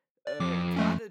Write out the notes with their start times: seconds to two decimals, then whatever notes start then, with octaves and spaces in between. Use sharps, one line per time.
0.27 D5
0.40 F2 D6
0.76 G#3 A3 C#4